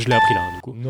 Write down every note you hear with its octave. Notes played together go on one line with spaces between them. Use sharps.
A5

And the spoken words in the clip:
Je l'ai appris là, hein, du coup.